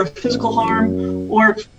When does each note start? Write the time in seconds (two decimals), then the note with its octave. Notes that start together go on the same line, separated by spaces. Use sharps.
0.23 A1
0.64 F#2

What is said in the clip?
of physical harm, or